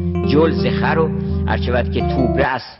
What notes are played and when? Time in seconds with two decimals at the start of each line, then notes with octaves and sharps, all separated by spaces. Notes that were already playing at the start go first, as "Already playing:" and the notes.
Already playing: F2 E3 F3 F4
0.15 F4
0.24 G3 G4
0.58 E2 C#3 E3 G3 G4
1.29 E2 D3 F3
2.00 D2 D3 F3 F4 F5
2.10 D5
2.18 E4 E5